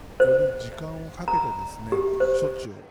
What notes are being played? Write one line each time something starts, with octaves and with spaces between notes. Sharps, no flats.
C5
A#5
G4
C5